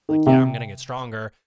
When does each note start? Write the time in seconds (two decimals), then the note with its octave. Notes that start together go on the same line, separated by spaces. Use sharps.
0.09 D#3
0.26 C3